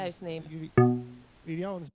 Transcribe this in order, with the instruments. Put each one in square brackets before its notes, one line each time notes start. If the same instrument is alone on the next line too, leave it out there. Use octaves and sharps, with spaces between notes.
[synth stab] B2